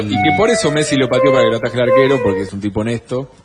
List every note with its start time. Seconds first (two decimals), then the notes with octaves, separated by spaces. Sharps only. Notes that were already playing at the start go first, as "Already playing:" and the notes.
0.14 F#5
0.39 E5
0.63 D#5
0.87 D5
1.13 C5
1.86 C5
2.04 B4
2.23 A#4